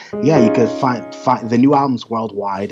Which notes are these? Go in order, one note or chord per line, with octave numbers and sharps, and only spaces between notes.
G#3
C#4 D#4 F4 G#4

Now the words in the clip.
yeah, you could find find the new album's worldwide.